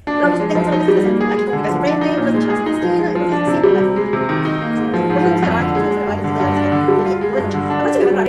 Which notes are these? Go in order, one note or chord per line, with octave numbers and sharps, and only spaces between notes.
D4
F3
G#3
F3
D#4
G3
A#3
G#4
G#3
D3
F3
D4
D#4
A#2
G#3
G#4
D#4
F3
G#3
F3
D4
C3
G3
C3
G#3
C3
D#3
D#4
A#3
G#2
F3
G#2
F3
F2
D3
G#3
G#3
G2
D3
G2
D4
D3
G3
F4
G#3
G2
D3
D4
G4
G3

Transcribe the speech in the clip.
los que tengo un salón de fiestas aquí como que casi enfrente, unas micheladas en la esquina. Entonces siempre. Ay, cuidado. Respirados. Por eso me gusta grabar aquí, por eso me gusta grabar en el detallado del sillón, en el día, no de noche. Aparte si me ven raro